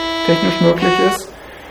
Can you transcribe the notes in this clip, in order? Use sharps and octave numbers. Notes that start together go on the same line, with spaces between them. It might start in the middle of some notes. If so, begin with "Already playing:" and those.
Already playing: E4
F#4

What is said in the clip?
technisch möglich ist.